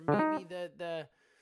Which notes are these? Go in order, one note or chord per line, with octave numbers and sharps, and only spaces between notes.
D3
G#3
D#4